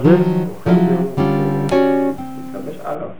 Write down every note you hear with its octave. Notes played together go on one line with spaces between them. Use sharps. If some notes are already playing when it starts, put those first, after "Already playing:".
D#3 F3 F#3
F3 F#3 E4 F4
D3 G3 C#4 D4 F4
C#4 F#4 G4 C#5 D5 G#5
C4